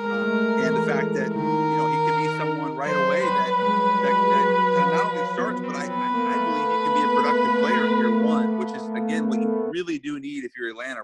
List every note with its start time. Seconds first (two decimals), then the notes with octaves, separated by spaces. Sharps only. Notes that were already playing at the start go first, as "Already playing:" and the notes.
Already playing: G#3 A#4
0.22 A3
0.60 E3
1.35 D#3 A#4
2.86 F#3 C5
3.23 G3 B4
3.62 G#3 B4
4.37 F#3
4.76 F3
5.13 F3
5.38 B3
5.64 C4
5.88 B3 B4
6.02 B3
6.14 A#3
6.26 A3